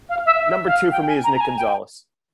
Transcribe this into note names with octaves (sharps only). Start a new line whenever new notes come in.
F5
E5
E5
F5
G5
G#5
A#5
A#5
G#5
G5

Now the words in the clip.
Number two for me is Nick Gonzalez.